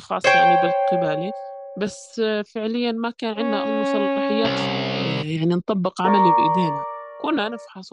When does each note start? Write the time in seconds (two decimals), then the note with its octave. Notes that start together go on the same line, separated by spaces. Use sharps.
0.24 C5 C#5 G5
3.37 C#4
4.45 C2
6.04 A#4 D5 C#6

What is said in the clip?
خاص يعني بالقبالة. بس فعليا ما كان عندنا انه صلاحيات آه، يعني نطبق عملي بإيدينا. كنا نفحص